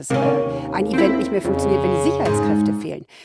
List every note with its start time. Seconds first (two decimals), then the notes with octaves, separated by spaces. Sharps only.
0.10 C3 D#3 A#3 C#4
0.40 D#2
0.93 C4 E4
1.45 F2 C#3
2.25 G#2